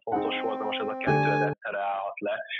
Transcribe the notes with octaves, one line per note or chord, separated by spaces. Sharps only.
C4 D#4 G#4 F#5
D3 A3 D4 G4 G#5